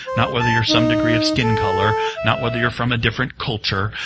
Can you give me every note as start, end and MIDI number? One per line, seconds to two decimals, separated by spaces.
0.07 0.31 72
0.40 0.59 81
0.69 1.33 63
1.43 2.07 69
2.16 2.67 76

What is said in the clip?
not whether you're some degree of skin color, not whether you're from a different culture.